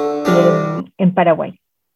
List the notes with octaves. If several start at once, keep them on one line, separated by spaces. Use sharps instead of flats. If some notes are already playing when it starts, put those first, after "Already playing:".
Already playing: D3 A3
F2 C3 G3 D4 G4